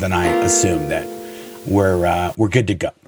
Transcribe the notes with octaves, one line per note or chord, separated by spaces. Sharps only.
A3 B3 F4 G4 A#4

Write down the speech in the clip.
then I assume that we're uh, we're good to go.